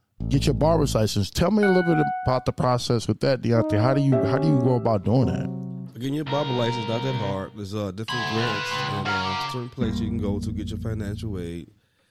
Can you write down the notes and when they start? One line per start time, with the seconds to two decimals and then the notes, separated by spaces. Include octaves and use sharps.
0.20 A1
1.63 F#5
3.55 D#4
4.12 C#4 G4 E5
5.22 C3 F#3
6.27 C2 A#4
8.09 D2 C#3 B5 G#6
8.39 F4 B4 D5
8.71 C#2
9.06 C#3 F#4 A#4 F6
9.24 D6
9.81 A1 F2 G3 A#3